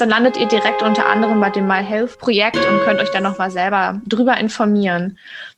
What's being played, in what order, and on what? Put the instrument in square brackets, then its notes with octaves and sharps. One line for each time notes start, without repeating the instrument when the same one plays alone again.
[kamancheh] G#4 C5
[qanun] C#5 F#5 C6